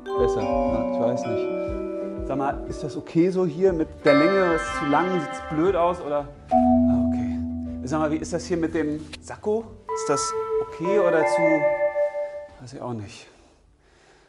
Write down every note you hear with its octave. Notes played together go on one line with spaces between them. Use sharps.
G4 G5 C6
B3 C4 C#5 D5 F5 G#5
E4 F#4 D5 D#5
C4 D5 E6 G6 A6 C7
E2 B3 E5 F#5
A4 B5
F4 D5 B5
G5 A5 C7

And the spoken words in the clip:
besser? Ah, ich weiß nicht. Sag mal, ist das okay so hier mit der Länge? Was ist zu lang? Sieht es blöd aus oder? Ah, okay. Sag mal, wie ist das hier mit dem Sakko? Ist das okay oder zu? Weiß ich auch nicht.